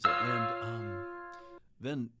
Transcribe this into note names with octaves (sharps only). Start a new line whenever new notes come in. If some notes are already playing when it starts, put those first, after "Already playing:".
F4 C#5 F5 E6